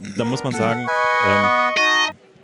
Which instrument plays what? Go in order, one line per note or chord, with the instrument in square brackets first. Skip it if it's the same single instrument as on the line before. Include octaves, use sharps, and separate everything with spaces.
[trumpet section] B3 D4 A#4
[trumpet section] A4 [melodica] F#5
[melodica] B4 G#5 [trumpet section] D#5 C#6
[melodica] B3 B4
[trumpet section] D#4 A5 [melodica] F#4 [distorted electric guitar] D#5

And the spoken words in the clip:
da muss man sagen, ähm,